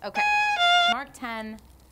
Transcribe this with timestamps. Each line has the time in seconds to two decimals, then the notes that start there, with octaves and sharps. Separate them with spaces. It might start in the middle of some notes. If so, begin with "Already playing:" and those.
0.16 G#5
0.58 F5